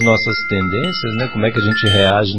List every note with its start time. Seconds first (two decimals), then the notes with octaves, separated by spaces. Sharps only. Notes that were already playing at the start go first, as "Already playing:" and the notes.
0.01 C7
0.29 F6
0.61 E6
0.84 F#7
1.13 E7
1.56 F6
1.71 A6
1.86 G7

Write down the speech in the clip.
nossas tendências, né? Como é que a gente reage